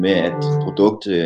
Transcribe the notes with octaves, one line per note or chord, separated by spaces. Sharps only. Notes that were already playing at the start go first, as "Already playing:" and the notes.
Already playing: G4
F3 D4
D3 D4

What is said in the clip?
med, at dit produkt